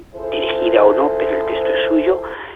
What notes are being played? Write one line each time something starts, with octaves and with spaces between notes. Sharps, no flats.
C#4 E4 F4 G#4 A4 C5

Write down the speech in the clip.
dirigida o no pero el texto es suyo.